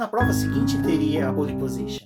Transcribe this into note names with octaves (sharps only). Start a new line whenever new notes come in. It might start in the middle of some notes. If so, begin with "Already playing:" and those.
G#1 G#6
C#3
G#2
G3
C2
G#3